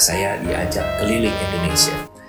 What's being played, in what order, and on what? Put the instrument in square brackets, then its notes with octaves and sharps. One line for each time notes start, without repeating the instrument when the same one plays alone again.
[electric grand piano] E4 [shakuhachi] A#5
[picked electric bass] D2 [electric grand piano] D3 C#4 D#4 [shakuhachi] D#5
[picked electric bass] C#2 F#2 [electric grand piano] C5 [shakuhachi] D#5 [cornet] E5
[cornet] G3
[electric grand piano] D3 F3 D4 [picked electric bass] D#3 [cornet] G#4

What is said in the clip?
saya diajak keliling Indonesia.